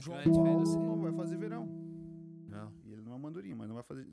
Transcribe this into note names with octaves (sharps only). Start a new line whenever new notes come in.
E3 G3 E4